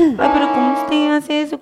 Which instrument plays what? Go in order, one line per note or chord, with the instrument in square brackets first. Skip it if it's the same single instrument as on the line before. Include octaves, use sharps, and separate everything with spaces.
[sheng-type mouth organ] A#3 C#4 [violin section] D#4 E4 [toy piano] B4 C#5 A5 [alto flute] G#5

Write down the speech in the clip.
ay, pero ¿cómo usted hace eso?